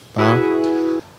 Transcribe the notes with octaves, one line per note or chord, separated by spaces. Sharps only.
E4 F#4 G#4 B4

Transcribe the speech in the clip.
Tá?